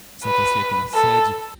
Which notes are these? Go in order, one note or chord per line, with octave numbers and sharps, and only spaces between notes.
B4
A4